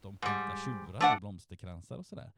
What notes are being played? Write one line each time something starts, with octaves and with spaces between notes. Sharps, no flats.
G#2 G3
A3 D4 F#5